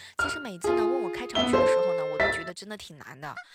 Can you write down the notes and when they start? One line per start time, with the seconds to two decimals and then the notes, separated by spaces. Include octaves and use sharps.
0.19 F6
0.64 F4 G#4
1.35 B3 E5 G7
1.53 A4 C5
2.20 E5 A6 B6